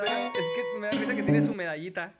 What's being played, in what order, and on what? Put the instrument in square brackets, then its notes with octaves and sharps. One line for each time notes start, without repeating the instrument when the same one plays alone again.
[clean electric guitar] B3 F5 [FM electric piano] A#5 C#6
[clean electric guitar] B4
G#3 C4 C#4
[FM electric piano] D3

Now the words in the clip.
Pero es que me da risa que tiene su medallita.